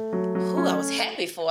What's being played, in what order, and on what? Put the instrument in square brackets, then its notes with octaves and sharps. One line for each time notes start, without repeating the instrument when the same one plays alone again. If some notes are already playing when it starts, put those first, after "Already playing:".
Already playing: [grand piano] A3
[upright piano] F#3
F#3
C#4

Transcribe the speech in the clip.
Who I was happy for.